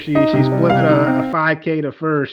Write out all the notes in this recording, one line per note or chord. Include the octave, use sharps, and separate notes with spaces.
D#4 D#5
C3
G3
C3 F5
D#4
C4